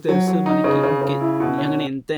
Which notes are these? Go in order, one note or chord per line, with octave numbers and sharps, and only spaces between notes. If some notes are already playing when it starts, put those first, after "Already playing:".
F#3
F#3
D#4
C#3
C#3
C#3
E4
B2
C#4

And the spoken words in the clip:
తెలుస్తుంది మనకి ఇంకే నిజంగానే ఎంత